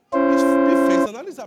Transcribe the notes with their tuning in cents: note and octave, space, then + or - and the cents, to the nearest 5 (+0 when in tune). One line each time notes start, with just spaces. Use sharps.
C#4 +0 E4 +40 C5 +0